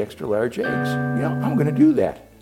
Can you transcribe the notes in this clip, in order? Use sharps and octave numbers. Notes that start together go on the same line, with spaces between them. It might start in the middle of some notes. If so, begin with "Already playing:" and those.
C#3 B3 D5 G6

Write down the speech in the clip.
extra large eggs. You know, I'm going to do that.